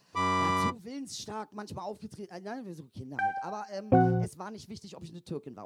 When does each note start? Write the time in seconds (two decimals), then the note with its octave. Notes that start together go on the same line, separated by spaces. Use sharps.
0.16 F#2 B5 D6
3.19 G5
3.92 A#2 F3 C4 F#4 F#5